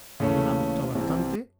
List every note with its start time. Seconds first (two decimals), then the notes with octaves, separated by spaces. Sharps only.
0.20 D#2 C#3 E3 A3 C#4
0.95 C2 C3 E3 C4 E4